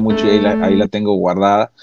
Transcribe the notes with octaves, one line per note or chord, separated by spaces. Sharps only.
A3